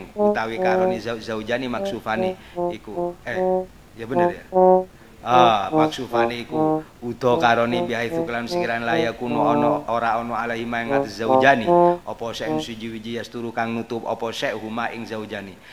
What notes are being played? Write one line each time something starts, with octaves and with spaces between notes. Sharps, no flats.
G#3
F#3
G3
F#3
F3
F3
F#3
F3
F#3
F3
D#3
A#2
D#3
E3
F3
E3
F3
E3
D3
C#3
C3
F3
D#3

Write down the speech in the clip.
utawi karoni zauj zaujani maksufani iku. Eh ya bener ya? Ah maksufani iku. Udo karoni biha itu kelan sikiran layakuno ono ora ono alaihi ma ing atas zaujani. Apa sek suji wiji yasturu kang nutup apa sek huma ing zaujani.